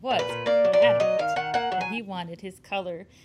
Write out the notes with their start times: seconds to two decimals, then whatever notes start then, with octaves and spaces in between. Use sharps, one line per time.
0.11 A#2
0.19 B4
0.29 A#2
0.46 A#3 D5
0.65 F#3
0.73 D5
0.82 A#2
1.00 F#3 D#5
1.19 D#3 F5
1.36 D#3 F#5
1.54 A#3 F#5
1.72 F#3
1.81 G#5